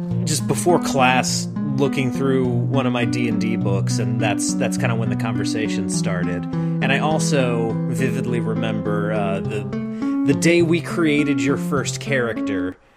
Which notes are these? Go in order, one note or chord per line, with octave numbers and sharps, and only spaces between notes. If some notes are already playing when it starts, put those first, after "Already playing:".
Already playing: F3
A#2
G#3
B3
F3
A#2
G#3
B3
F3
B2
B3
D4
F#3
B2
B3
D4
F#3
B2
B3
D4
F#3
E3
C4
E3
G#3
E3
C4
E3
G#3
E3
C4
E3
G#3
C3
A3
C#4
F3
C3
A3
C#4
F3
C3
A3
C#4